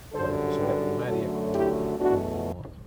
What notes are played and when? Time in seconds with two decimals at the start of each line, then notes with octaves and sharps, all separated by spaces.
0.12 F#2 D3 G3 A4 C5
0.60 G4 B4
1.05 F#2 D3 F#3 A3 F#4 A4
1.53 E4 G4
1.99 E2 B2 A3 D4 F#4